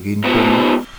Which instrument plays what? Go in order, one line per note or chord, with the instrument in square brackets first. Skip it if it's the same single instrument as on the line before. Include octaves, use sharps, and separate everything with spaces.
[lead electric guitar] G#2 B3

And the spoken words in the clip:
gehen können,